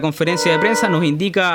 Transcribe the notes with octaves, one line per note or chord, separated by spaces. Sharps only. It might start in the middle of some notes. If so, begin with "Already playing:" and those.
D4 A#4 B4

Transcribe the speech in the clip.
conferencia de prensa. Nos indica